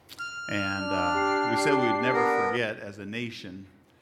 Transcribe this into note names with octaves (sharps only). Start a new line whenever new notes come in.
F6
D4
G4 C7
B3 A#4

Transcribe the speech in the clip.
And uh, we said we would never forget as a nation,